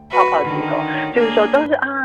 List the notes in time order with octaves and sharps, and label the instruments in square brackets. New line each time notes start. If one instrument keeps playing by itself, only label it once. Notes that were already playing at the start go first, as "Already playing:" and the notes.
[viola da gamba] F#4 B4
D3 D#3
A#3 D4 G#4